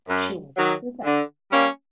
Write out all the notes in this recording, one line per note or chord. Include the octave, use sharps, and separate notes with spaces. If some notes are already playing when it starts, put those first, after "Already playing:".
F#2
D#3 F#3
D3
G3 A#3 C#4